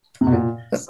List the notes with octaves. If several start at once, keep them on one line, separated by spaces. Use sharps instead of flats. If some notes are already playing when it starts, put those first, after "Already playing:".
C3
B2
A#2